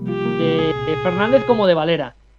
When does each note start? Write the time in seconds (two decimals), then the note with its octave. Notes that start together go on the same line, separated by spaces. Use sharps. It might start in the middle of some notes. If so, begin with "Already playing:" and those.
Already playing: C3 F3 G3 A#3
0.09 F4 G4
0.25 A#3
0.42 C3
0.59 C2 G#4
0.76 A#2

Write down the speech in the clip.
de Fernández como de Valera.